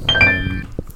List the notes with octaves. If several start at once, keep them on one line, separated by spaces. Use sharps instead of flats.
G7
G6
D7
A6